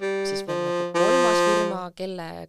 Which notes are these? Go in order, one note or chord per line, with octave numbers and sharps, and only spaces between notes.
G3
F3
F3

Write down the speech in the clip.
siis veel nagu kolmas firma, kelle